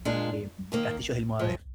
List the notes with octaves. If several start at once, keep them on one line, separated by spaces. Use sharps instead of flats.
A#2 G#3 D4 F4
D#2 D#3 A#3
A#2 F3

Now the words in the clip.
eh, Castillo es del Modadef.